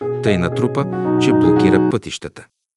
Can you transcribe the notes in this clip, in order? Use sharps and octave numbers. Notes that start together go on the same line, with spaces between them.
B2 G#4
B2 D#5
C#4 G#4
F#3
F#4
B2 D#4
F#4
B2 D#4
G#4
F#3 F#4